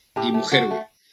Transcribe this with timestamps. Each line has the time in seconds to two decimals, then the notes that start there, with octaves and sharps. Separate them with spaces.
0.16 A2 G4
0.34 A3
0.52 A2 F#4
0.71 A3